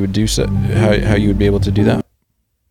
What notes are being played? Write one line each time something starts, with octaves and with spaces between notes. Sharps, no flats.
G1
G2 D3 G3
C3
G3 F4
G1
F2 D3 A3 D4
A1
G2 D3
F2
D3 A3 D4 G4